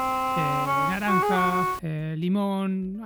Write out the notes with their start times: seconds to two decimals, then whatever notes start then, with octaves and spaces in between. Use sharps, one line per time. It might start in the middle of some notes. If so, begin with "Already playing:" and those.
Already playing: C4
0.66 C#4
1.08 F#4
1.22 G#4
1.36 F#4
1.51 F#4